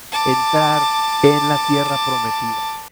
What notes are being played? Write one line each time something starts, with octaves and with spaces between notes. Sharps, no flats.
A5 D6